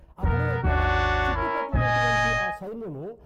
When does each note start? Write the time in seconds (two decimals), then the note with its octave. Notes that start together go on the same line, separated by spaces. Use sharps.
0.23 F2 B2 B3 A#4
0.64 G#1 D#2 D4 F#4 C#5
1.34 C#4 E4 A#4
1.73 F#1 A#2 D#5 G#5